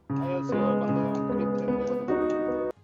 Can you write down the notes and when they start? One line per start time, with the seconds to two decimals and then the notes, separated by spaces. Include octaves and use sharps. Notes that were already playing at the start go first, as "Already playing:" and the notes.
0.10 C#3
0.49 G#3 B3
0.89 C#3
1.29 G#3 B3
1.68 B3
2.08 D#4 F#4
2.48 B3